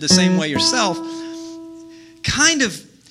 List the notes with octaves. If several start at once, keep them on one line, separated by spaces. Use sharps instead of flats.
F#3
E4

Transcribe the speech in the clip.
the same way yourself. Kind of